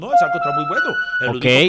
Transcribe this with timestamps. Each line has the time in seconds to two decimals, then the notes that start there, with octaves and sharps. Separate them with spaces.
0.13 F5
0.41 E6
0.76 F#6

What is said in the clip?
no, es al contrario muy bueno. El único